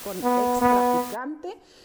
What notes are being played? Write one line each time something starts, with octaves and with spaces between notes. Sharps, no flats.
B3
B3